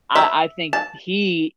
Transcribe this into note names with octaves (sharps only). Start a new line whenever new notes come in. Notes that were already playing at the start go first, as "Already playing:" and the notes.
E5
A5